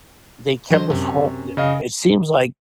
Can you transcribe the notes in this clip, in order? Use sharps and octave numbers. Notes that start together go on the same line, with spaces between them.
D3 F#3 C5 D#5
F#2 C3 C#4
C#3 D#5 F5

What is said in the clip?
they kept us home. It seems like